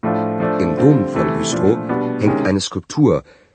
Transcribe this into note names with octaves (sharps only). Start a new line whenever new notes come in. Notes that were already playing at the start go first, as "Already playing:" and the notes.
A2 F3 A3 D4 F4
F3 A3 D4
D3 G3 C4 F4
C3 E3 A3
A#2 F3 A3 D4
B2 G3 B3 D4
C3 D#3 G#3 C#4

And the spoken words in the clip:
Im Dom von Güstrow hängt eine Skulptur.